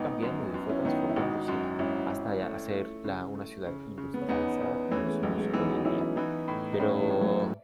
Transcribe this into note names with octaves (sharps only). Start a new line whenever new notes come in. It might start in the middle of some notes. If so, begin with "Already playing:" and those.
Already playing: G#1 B3 D#4
F#2
F#2
C#4 E4
D#3 B3 D#4
E4
G#1 D#4 F#4
F#2
G#1 C#4 E4
G#1
A3
A3
C#3
A3
C#3
C#3
B3
C#4
E2 B3 D#4
E2
E3 A3 C#4
G#3 B3
A1 F#3 A3
G#3 B3
E3 B3 D#4
D#4 F#4
E3 C#4 E4
C#4 E4
E3 B3 D#4
A2
D#4
A2 A3 C#4
E3 G#3
A2
F#3 A3